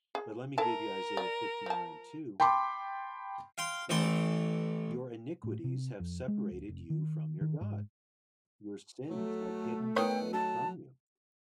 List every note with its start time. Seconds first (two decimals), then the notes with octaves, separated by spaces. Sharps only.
0.15 G#4
0.58 E4 A4 A#4 A5
1.17 D5
1.66 F3 A5
2.40 G5 A5 B5 C6 D6
3.58 F5 G5 C6
3.89 A1 E3 A3 G5 C6 D6
5.44 A2
5.64 C3
6.00 F2
6.28 G#3
6.51 D1
6.68 F1
6.90 D#3
7.41 D#3
7.61 G#2
9.10 F#3 A3
9.96 D#3 B3 D#4 C#5 G5
10.33 F#3 A5